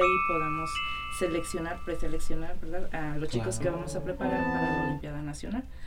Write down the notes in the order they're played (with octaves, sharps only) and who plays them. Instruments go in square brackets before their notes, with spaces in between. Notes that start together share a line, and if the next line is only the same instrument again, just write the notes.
[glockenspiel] D6 E6 C#7 D#7 E7
C7 E7 F#7
[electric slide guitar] D3 E3 C#4
[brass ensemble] E2 B3 A5 [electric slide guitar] C4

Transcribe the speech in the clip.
ahí podamos seleccionar, preseleccionar, ¿verdad? A los chicos que vamos a preparar para la Olimpiada Nacional.